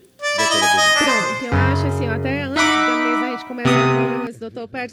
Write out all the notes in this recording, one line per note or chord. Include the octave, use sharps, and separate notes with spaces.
D5
E4
D#5
G#5
D#5
D4
C5
F#2 C#3
D#4 E5 F#5 B5 D6
C3 B3 D#6